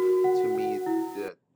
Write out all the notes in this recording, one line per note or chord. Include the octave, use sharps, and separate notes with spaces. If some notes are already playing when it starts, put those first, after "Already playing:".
Already playing: F#4 A#4
F#5
F#5
E4